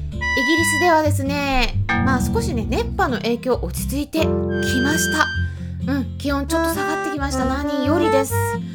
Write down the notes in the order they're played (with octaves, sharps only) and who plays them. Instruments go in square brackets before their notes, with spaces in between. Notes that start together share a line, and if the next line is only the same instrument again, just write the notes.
[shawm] B5
[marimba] E2 B2 F#3 A#3
[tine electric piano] G3 F4 A4
[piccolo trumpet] G6
[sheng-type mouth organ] E4
G4
C4
D4
A4
A#4